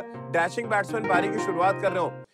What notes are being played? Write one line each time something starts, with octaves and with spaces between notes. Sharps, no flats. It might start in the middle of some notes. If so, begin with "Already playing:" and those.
Already playing: A#3
C3
A#3
C3
D#3
A#4
C3 D#4 G4
A#3 F4 A#4
C3 A#4 D#5
A#3 C5 F5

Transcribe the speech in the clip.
डैशिंग बैट्समैन पारी की शुरुआत कर रहे हो